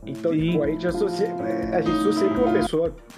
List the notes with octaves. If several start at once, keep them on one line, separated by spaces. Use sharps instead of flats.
A2
F3 E4
F3 F4
A2 C#4
A2 D#4
E4
A2
F4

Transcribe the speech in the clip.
Então, tipo, a gente associa. A gente associa que uma pessoa